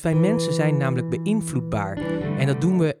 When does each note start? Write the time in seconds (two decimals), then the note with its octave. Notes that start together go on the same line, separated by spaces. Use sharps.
0.12 E3
1.97 E3 G3 D4
2.21 D3 G3 A3